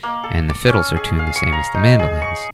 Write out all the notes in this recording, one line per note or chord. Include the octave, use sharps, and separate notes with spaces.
A#3
A4
D6
C#4
G#4
F5
C#6
A#5
D#4
G#4
C#6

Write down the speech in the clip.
and the fiddles are tuned the same as the mandolins.